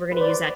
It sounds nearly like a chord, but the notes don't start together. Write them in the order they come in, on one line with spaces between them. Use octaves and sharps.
B4 C5 D5